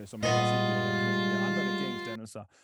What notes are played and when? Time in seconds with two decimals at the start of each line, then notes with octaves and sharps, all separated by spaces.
0.23 A#2 G3 G#3 B3 F4 D#5